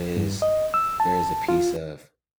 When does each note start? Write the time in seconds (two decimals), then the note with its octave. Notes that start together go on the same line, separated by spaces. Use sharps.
0.17 G2
0.42 D#5
0.74 E6
1.00 A5
1.48 F4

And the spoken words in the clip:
is there is a piece of